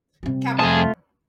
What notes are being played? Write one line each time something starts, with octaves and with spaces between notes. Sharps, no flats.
C3 G3
F2 A3 F4 G#4 A5